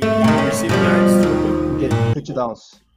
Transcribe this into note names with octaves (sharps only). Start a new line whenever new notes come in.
A3
C3 D#3
C#4
B2 F3 G3
D#2
A#2